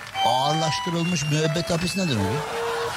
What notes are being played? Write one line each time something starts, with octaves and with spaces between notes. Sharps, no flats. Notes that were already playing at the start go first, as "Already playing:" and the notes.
G5
B5
F7
E5
E7
A4
A#4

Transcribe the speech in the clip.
Ağırlaştırılmış müebbet hapis nedir o?